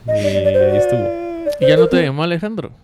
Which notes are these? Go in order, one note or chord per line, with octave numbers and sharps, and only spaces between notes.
D#5
D5
D5
D5
C5
D5
D5
C5
A#4
C4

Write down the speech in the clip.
Y ahí estuvo. ¿Y ya no te llamó Alejandro?